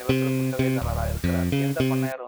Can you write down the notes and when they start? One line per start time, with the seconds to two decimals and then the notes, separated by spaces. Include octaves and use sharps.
0.09 C3
0.59 C3
0.81 D1
1.24 F2
1.52 C#3
1.80 C3